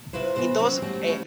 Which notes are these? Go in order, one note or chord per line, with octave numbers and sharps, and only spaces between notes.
C3 E4 F4 B4 C5
E3 B3 F#4 C5
F#3 C4 C#4 F#4
F#3 G3 A3 F#4
A3 C#4 E4 F#4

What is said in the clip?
Y todos, eh,